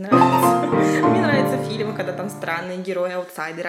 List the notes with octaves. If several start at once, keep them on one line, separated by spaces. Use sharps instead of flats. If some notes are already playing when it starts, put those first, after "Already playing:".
C3 F3 C4 D#6
A5
A#5
F3 A#3 F4 C6
D#3 G3 A#3 D#4
A#2 A3 D4 F4 C6
D3 G3 D4 F4